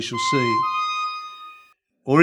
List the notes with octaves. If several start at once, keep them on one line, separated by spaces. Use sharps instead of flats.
C6
D#6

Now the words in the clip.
shall see. Or